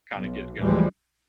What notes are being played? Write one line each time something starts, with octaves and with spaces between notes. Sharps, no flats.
B1
A1 D2 E3 F3 G3 G#3